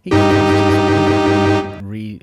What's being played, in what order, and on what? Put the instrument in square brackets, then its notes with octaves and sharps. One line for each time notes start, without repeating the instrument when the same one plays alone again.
[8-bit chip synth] G2 D#4 G4